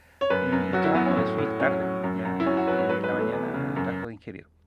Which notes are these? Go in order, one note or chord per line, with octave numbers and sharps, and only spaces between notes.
C#5
F#2 B4
F#2
F#3 F#4
E4
F#3 B3
C#4
A2 C#4
A2
F#3 C#4
F#3
F#2
F#2
E4
F#3 C#4
F#4
F#3 B4
C#5
F#3 B4
B4
E2
A3
E2
C#3
F#2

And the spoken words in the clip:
y, trabajo en eso en las tardes, ¿ya? y en la mañana trabajo de ingeniero.